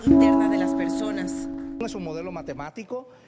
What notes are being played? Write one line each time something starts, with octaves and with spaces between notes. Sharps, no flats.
C#4 E4